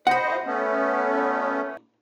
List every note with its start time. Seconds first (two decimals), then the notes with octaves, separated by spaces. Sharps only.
0.07 C5 D#5 F#5 B5
0.46 A3 B3 C#4